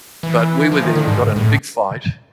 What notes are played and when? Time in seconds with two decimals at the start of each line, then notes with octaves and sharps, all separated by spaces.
0.23 E3
0.72 F3
0.84 D#3
0.96 D3
1.07 G#2
1.36 A2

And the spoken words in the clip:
but we were there, we got in a big fight,